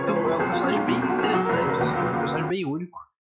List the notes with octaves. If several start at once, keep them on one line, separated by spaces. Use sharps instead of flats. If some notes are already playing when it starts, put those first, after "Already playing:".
Already playing: F2 C#3 F3 A#4 B4 C#5
G#3
B4
F2
B1 G#4
F4
B1
C#4
G#3 D#4
B2 F4
B1
F#4
B1 G#4
F#3 F#4
A#4
F1
B4
C#3 A#4
D#2 F#4
F#3 F4